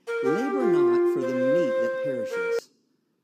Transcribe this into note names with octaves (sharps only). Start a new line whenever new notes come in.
A#4
G4
F4
C5
A#4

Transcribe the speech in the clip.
Labor not for the meat that perishes,